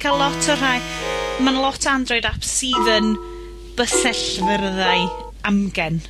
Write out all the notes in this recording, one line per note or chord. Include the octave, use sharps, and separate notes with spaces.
E3 B3 D#4 B5
G#4 A#4 C5 C#5
F4 A4 F#5 B5 E6
E4 F#4 G#4 B4 F#5
E4 A5
A#4 B4 D#5 A5 A#5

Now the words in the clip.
cael lot o rhai, mae'n lot o Android apps sydd yn bysellfyrddau amgen,